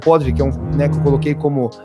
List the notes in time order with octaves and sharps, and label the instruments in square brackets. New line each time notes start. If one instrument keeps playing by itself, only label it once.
[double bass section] D#2
F2 D#3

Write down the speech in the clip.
Potter, que é um, né, que eu coloquei como